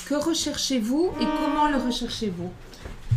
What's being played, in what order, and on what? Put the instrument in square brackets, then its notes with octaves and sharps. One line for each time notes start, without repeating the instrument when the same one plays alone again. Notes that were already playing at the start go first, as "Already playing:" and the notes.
[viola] D4 D#4